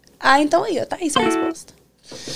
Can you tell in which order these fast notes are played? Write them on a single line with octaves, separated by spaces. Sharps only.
C5 A4 F#4 E4